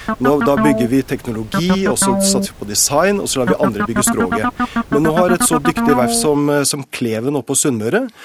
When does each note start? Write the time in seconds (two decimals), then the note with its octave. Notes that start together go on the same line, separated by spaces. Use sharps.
0.08 A3
0.25 B3
0.41 A#3
0.57 A3
1.54 G3
1.70 F#3
1.86 G#3
2.02 G3
3.47 F#3
3.63 G3
3.80 G#3
3.96 G#3
4.07 A#3
4.20 A#3
4.32 A#3
4.44 B3
4.60 B3
4.76 A#3
4.92 A3
5.05 A3
5.17 A3
5.29 A#3
5.40 B3
5.52 B3
5.65 B3
5.77 A#3
5.88 B3
6.00 A#3